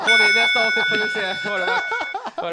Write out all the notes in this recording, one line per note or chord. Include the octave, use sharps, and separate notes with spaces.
F#6 C#7